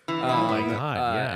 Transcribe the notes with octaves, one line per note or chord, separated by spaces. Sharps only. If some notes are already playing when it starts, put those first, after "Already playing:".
E3
E4
B3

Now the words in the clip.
Um, my God, uh, yeah.